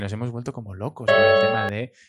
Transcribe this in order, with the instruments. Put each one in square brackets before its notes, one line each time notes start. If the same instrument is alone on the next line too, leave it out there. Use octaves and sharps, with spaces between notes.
[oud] G3 A4 E5 [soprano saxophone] C#5